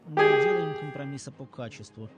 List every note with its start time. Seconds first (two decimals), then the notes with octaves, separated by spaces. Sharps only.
0.17 G4 G#4